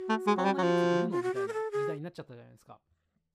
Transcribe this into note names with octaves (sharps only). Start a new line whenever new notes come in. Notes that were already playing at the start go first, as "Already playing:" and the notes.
Already playing: F#4
A3
G#3
F#3
G3
F#3
F3
F4
F#4
G4
A#4
A4
G#4